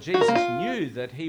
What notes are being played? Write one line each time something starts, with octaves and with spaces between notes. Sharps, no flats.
F#4
A#4
A#3
F4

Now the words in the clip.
Jesus knew that he